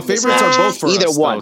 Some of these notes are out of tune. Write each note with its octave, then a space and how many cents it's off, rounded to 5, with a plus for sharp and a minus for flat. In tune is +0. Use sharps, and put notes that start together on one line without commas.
C4 -35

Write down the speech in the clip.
But this favorites are both for either us, one.